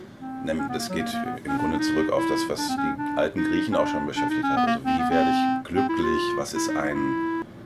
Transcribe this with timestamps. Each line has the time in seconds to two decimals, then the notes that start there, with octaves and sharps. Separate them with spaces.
0.19 C4
0.59 C#4
0.69 B3
0.78 A#3
0.89 F#3
0.99 A#3
1.12 A#3
1.25 B3
1.48 C#4
1.58 D4
1.73 D4
1.78 D#4
2.17 E4
2.58 D4
2.69 C4
2.78 C#4
2.97 D4
3.37 D#4
3.72 C#4
3.77 D4
4.17 D4
4.30 D#4
4.43 C#4
4.57 B3
4.67 A#3
4.86 C4
4.99 B3
5.11 C4
5.76 C4
5.89 E4
6.03 F4
6.55 E4
6.69 D#4
6.82 D#4
6.91 F4
6.95 E4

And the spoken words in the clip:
Mhm. Das geht im Grunde zurück auf das, was die alten Griechen auch schon beschäftigt hat. Also wie werde ich glücklich? Was ist ein,